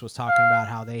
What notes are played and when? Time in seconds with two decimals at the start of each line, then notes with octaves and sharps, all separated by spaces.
0.28 F5